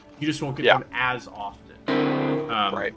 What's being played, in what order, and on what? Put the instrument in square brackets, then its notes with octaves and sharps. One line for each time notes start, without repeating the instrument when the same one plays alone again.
[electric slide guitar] D3 C4 E4 [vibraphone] A#4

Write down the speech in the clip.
You just won't get Yeah. them as often. Um, Right.